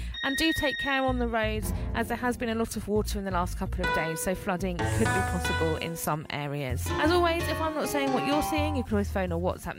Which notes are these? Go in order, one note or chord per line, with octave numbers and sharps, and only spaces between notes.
A#6
D#1 F2
B4
A2
B3
B4
F3 D4 B4
D4 C#5 D#5
G#4
C#4 G4
G3 C6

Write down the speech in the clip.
And do take care on the roads, as there has been a lot of water in the last couple of days, so flooding could be possible in some areas. As always, if I'm not saying what you're seeing, you can always phone or WhatsApp